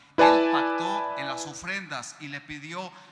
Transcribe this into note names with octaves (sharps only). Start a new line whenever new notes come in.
E4 B4 D5 G#5 A5